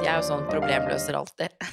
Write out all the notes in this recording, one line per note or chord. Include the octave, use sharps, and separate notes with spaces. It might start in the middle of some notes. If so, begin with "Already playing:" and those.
Already playing: D#2 D3 F3 C5 D5
D5
D#2 D3 G3 D4 D#5
F5
D#5
D#5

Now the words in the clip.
Jeg er jo sånn problemløser alltid.